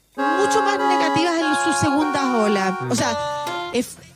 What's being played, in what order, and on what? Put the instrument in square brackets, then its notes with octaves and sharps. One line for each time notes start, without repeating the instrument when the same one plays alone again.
[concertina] C#4 G#4 C5 C#5
C#4 G#4 B5
F4 C#5 G#5
F#4 A#4 G5
[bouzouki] D4
F4